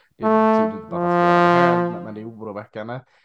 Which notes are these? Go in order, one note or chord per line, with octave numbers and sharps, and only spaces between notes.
A3
F3